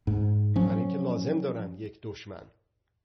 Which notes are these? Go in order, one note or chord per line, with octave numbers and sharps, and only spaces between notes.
G#2
F3 F#3 C#4